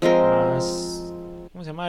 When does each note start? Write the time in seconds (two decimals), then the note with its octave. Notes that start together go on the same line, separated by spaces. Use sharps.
0.02 F3 G#3 C4 A#4